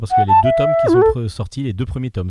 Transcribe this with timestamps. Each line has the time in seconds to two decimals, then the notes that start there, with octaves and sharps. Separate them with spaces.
0.11 F#5
0.28 A5
0.44 E5
0.88 E4
0.94 F#4
1.02 A4